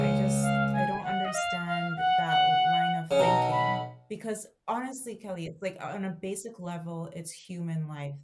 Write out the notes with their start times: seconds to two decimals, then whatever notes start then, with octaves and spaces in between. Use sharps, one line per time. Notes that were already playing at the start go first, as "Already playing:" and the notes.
Already playing: C#2 C#3
0.42 F5
0.73 G#5
1.03 F#5
1.25 D#5
1.35 F5
1.66 F5
1.97 F#5
2.27 F#5
3.11 C#3
3.19 B1 B2 A#5
3.51 B5